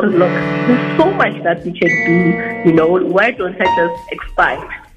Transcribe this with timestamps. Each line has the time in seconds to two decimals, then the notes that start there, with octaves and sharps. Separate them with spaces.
0.12 D3 E3 F#3
1.86 B1 A2 A#3 B6 C#7
3.65 A#5